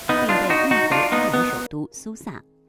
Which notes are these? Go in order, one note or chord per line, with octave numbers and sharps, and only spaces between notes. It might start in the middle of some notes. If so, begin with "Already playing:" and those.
B3 D#4
D4 F4
D#4 F#4
D#4 F#4
D4 F4
B3 D#4
B3